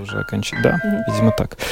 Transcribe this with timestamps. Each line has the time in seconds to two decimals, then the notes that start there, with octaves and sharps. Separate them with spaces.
0.09 F6
0.53 G6 B6
0.80 E5
1.09 D5 D#5 C6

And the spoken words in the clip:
уже окончать. Да, Мгм. видимо так.